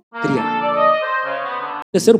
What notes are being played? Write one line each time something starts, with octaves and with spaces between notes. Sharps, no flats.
A#3
A4
D5
D#5
C5
C#3
B3
D3